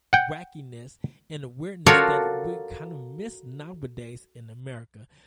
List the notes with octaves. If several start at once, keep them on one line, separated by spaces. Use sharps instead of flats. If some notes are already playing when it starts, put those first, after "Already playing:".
F#5 G5
F4 F#4 A4 A#4 C#5 D5